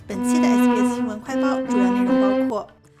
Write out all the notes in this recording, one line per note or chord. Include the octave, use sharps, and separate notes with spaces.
B3
C4
B3
C4